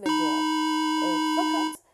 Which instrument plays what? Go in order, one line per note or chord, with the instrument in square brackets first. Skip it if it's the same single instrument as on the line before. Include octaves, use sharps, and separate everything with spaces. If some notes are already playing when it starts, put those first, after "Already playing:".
[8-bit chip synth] D#4 B5